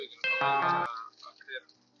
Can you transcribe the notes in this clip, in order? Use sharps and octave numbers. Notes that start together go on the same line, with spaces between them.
C5
C#3
F3